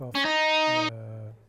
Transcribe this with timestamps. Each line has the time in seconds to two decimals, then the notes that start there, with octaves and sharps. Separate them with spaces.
0.15 C#4
0.25 D#4